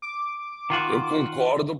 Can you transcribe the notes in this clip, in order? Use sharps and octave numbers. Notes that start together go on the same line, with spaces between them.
D6
D#3 F4 F#4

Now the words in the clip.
Eu concordo,